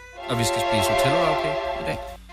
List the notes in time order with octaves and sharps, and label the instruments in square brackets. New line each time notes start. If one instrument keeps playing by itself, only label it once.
[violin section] F4 G4 C#5 E5 F5 A5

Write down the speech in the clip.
Og vi skal spise hotellolavkage i dag.